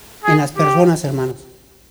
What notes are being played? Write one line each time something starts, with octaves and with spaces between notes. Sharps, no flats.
G#4
G4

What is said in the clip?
en las personas, hermanos.